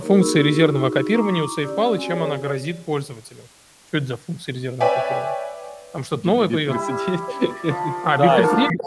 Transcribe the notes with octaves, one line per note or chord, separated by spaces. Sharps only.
A#3 D#4 A#4
D#4 F#4 G#4 B5 C#6 E6
E4 A#5 C#6 D6
C#4 G4 D5 E6
C4 F#4 G#5
G4 G#4 C#5 D5
B4 C#5 D5 E5 G5 G#5
G3 E4
D5
F3
A#3 D4 C#5 A5
D3 D4 F5 C#6